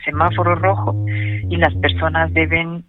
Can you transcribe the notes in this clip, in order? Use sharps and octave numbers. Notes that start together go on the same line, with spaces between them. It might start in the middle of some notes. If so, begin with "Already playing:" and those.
F#2
A2
G#2
G#2
G#2
F#2
F2
F#2
F2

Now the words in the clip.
semáforo rojo y las personas deben